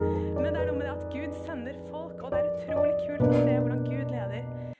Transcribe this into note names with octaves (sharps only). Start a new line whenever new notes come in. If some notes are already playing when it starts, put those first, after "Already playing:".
Already playing: F2 D#3 G#3 G#4 A#4
A#4
D5
B4
D5
D#5
D5
B2 A#3 D4 B4
D5
B4